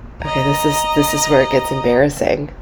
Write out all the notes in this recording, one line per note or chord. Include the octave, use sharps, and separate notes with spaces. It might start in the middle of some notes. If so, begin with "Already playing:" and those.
D#5 A#5